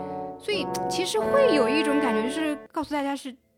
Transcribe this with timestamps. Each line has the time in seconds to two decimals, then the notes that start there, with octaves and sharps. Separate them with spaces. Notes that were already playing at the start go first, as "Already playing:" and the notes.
Already playing: F#2 D3 F#3
0.50 C#2 B2 F#3
1.18 E2 B2 F#3 A3
1.87 D2 D3 F#3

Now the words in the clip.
所以其实会有一种感觉，就是告诉大家是